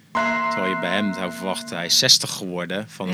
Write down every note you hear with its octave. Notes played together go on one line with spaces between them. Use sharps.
A#3 E5 A#5 C6 F#6 C7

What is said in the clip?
Terwijl je bij hem zou verwachten, hij is 60 geworden, van Ja.